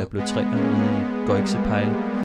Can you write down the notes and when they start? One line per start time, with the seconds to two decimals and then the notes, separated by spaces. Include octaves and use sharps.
0.18 G#3 B3
0.54 A#3 C#4
0.91 G#3 B3
1.28 G3 A#3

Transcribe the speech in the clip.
øh, blev træer nede i Goixepeil.